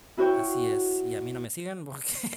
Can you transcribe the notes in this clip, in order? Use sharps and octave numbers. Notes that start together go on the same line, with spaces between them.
E4 F#4 C#5 G5